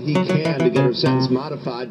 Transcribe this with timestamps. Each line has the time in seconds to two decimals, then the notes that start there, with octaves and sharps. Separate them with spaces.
0.15 F#3
0.29 F#3
0.45 E3
0.60 E3
0.76 C#3
1.06 C3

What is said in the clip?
he can to get her sentence modified,